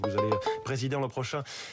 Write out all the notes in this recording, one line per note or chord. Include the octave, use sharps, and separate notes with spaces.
C#5
C5
C5
A4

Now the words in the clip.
vous allez présider l'an prochain.